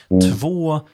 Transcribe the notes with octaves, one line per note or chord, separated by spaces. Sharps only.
F#2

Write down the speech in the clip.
två,